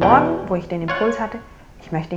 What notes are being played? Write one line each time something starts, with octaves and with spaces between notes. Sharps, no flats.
E2 B2 G5
F4 C#5 F#5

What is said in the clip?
Morgen, wo ich den Impuls hatte, ich möchte